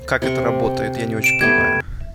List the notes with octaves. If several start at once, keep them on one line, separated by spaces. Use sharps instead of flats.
C3 G4 C#6
D7 E7
A3 B3 G4 G#6